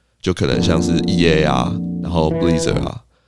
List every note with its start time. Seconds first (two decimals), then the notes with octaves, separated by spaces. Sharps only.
0.52 F2 A#2 D3
2.31 E3
2.71 E1 C#2